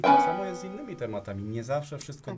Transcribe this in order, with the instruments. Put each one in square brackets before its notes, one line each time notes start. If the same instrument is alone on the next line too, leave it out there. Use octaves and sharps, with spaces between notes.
[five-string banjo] B3 C#4 B4 E5 G5